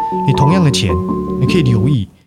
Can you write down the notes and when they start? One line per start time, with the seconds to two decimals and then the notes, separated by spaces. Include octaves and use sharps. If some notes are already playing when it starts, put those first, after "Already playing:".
Already playing: A5
0.12 F#3
0.31 F#3 A5
0.42 B5
0.50 F#2 C6
0.70 F#3
0.89 F#3 C6
1.08 D2 C6
1.28 F#3
1.47 D2
1.67 F#3